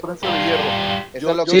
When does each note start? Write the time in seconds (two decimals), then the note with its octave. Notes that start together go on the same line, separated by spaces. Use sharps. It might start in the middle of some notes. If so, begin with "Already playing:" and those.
0.23 G3 F4